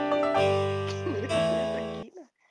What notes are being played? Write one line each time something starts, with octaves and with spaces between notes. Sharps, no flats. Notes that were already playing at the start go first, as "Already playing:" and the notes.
Already playing: C2 C3 G3 D4 G4
D5
E5
G2 D3 G3 D5 G5
E2 E3 A3 E4